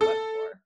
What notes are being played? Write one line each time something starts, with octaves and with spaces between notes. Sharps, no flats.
A4